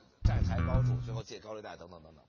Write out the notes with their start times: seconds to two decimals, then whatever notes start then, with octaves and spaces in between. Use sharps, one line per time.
0.25 A2
0.36 E2
0.41 F2
0.58 E2
0.74 B2